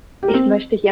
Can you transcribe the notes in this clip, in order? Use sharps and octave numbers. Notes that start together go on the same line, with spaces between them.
G4
A#4
C4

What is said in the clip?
ich möchte hier